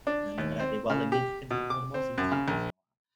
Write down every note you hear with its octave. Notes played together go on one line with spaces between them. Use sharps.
D4
D#2
C4
C#3
G4
B2
D6
C4
F#2
C#3
A#1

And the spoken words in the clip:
O meu namorado é igual a mim, de repente ficam irmãozinhos, né? Não há,